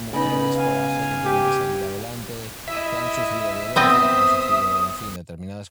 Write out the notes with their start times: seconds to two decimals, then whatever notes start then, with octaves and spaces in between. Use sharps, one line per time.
0.13 C#3 B3 D#4 B5
0.56 F5 G#5
1.25 G4
2.68 E4 D#5 E5
3.76 B3 C4 C5 D#5 D#6